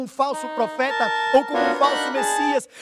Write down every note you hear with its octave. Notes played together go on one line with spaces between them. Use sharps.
D#4
A#4 A5
B3 D4 F4 F#4 A#4 C#5
D4 D#4 A#4 F#5 B5 F#6
G#4 A5